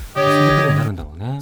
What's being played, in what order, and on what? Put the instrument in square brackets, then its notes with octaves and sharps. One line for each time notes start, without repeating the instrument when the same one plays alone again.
[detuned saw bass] D3 [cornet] G4 [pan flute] C#5 [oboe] D#5